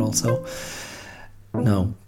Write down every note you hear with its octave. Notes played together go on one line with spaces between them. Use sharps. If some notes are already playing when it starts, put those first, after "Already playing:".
Already playing: E3 B3 D4
C5
A2 G3 B3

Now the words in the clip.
also. No,